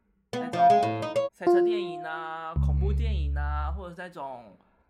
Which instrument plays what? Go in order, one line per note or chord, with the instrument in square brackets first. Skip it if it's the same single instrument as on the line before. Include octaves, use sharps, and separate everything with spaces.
[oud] B3
F3
G#3
A2
D#4
C#5
[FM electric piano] F4
C#2